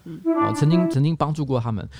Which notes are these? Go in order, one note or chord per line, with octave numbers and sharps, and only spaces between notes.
E4
D4
D4
E4